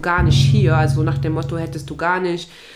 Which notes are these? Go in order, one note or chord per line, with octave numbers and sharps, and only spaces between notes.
C#2 G2 A#2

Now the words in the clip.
gar nicht hier. Also nach dem Motto hättest du gar nicht